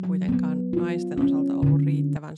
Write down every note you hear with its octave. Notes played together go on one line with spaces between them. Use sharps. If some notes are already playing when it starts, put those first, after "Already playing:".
Already playing: F#3
B3
F4
C#4
D3